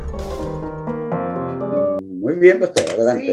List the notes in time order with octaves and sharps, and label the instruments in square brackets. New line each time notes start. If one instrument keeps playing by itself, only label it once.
[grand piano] G3 [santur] C#5
[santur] C5
[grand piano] D#3
[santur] B4
[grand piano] D#3 [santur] A#4
[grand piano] A#3 [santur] B4
[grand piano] F2 [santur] C5
[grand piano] C3 [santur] C#5
[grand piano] G#3 [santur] D5
[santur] C#5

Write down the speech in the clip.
Muy bien, pues adelante.